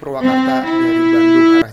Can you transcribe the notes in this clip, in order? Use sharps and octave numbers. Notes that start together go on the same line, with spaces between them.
C4
E4